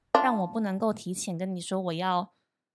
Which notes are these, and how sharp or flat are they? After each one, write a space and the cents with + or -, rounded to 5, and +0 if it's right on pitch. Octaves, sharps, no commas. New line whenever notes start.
D4 -10 F4 +0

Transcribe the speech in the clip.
让我不能够提前跟你说我要